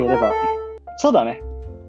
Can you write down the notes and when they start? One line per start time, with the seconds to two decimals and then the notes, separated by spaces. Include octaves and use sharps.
0.06 F#4
0.14 A#4
0.22 E5
0.30 A4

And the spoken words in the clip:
いければ、そうだね、